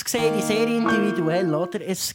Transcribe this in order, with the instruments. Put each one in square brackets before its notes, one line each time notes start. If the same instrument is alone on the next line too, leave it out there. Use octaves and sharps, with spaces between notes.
[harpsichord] D#3 [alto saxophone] A#3 [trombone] D#4
[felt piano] E4 C#6 G6 [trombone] F4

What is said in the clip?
sehe ich sehr individuell, oder? Es,